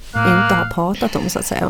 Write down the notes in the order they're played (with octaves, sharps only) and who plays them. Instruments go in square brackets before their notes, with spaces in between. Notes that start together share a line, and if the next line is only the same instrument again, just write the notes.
[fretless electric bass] A2 [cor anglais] A#3 [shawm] F5 [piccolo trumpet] F#6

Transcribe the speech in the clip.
inte har pratat om så att säga?